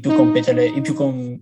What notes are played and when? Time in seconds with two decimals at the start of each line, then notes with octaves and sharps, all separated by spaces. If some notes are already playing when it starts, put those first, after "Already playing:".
0.09 D#4